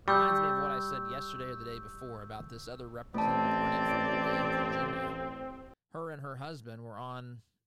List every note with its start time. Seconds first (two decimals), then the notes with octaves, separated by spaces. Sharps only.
0.08 G3 C#6 E6 G6
3.14 A1 A3 C4 D5 A5